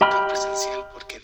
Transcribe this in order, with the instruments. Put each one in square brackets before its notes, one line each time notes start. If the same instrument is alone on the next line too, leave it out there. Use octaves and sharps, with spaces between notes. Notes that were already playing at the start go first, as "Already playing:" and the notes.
[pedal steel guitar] G4 D#5 G5 B5 F6